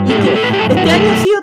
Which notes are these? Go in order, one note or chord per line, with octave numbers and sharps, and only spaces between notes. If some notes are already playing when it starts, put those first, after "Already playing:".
Already playing: G2
A2 A4
G4
A2 A4
B4
G4
F#2 A4
F#4
F#2
A3
B2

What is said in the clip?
Y que- igual. Este año ha sido